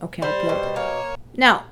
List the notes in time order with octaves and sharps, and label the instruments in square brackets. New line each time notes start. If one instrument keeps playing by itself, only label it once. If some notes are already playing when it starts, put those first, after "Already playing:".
[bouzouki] G3 [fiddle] C5
[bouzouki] B2
[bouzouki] A#3 [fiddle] C#5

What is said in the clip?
okay, I'll build it. Now,